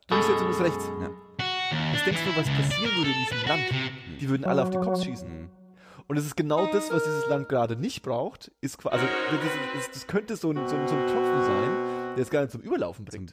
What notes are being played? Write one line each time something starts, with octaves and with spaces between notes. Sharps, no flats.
F#2 B2 G#3 G#4 A4
F#4
D#2
D4
E3
E4
C#2
D5
A#4
A4
B4
F#4
C3
F#3
D#4
A#4
C#4 D#4 F#4 A#4 C5 C#5
C4 B4
B2 C4 F#4